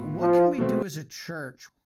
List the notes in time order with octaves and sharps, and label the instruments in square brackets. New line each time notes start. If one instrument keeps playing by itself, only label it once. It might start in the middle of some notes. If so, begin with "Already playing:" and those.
Already playing: [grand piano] A2 B3 F4
[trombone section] F3
[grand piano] B2 A3 C4